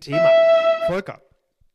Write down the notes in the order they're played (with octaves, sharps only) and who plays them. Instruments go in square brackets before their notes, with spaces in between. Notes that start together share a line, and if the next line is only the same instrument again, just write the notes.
[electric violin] E5